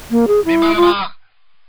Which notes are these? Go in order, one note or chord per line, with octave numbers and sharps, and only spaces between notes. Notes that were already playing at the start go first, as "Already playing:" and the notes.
A#3
G#4
E4
F4